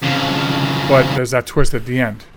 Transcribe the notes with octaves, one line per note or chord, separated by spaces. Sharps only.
F2 C#3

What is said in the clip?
But there's that twist at the end.